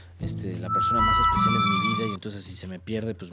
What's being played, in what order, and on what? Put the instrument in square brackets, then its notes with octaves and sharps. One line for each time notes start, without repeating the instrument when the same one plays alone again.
[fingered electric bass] F2 A2 E3
[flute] E6
[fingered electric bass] G1 E2 [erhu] B5
[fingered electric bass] A#2 F3 G3 [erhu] D6